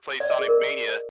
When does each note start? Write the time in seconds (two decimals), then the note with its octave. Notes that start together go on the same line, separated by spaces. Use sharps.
0.20 D5
0.30 D#5
0.39 G#4
0.48 A#4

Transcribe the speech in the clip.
play Sonic Mania,